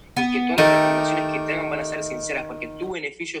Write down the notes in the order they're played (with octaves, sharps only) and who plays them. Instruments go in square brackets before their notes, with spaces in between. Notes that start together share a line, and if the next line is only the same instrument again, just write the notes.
[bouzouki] B3
[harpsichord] D#3 [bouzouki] A3 D#4 G4